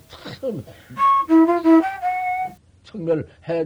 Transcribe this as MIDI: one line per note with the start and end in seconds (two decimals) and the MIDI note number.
0.98 1.20 85
1.29 1.46 64
1.47 1.58 65
1.63 1.81 64
1.82 1.96 79
2.02 2.42 78